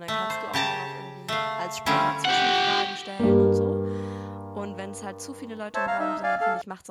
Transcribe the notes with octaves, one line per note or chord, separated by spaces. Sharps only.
A3
C5
C#3 G4 A5 A#5
A3 F5
D3 F3 G3 A3 C#4
G4 F#5
G2 A#3
C5 C#5 E5 A5
F5 A#5
D#4 E5
D5 F5 G#5
A4 F5